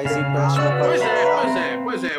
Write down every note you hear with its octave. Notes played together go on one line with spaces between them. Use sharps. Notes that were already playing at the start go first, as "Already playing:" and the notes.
C#3 F5
F#4 D5 C#6 E6
F#4 B4
B4 E5 F5 A#5 B5
C4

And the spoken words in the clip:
Faz ter empréstimo com a Pois é, pois é, pois é.